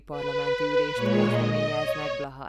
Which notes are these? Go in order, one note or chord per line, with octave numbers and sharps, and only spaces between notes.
B4
A#2 G#3 C#5
D#5
D#5
C#5